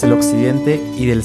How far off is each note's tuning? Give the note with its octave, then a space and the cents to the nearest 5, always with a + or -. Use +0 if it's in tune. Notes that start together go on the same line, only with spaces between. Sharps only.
D4 -15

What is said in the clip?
del occidente y del